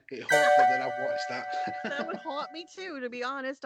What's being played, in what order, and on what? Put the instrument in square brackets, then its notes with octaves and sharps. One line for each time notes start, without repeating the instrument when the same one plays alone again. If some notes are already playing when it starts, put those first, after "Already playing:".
[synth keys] D5 F#5 G6 B6